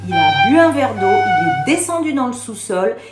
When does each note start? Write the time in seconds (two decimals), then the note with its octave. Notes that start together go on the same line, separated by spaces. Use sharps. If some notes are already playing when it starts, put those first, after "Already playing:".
0.13 G5
1.00 F#5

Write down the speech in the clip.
Il a bu un verre d'eau, il est descendu dans le sous-sol